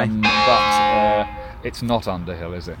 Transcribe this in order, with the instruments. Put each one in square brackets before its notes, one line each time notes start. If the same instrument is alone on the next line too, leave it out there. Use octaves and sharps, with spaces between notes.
[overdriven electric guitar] C5 G#5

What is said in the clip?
Um, but uh, it's not Underhill, is it?